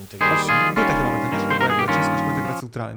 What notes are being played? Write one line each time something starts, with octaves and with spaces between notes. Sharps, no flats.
D#2 D#3 G3 G#4 C5
F4 G#4
D#2 D#3 G3 C#4 F4
G2 D#3 A#3
C5
A#4
G#4
G4
G2 D#3 A#3 C#4 F4
F3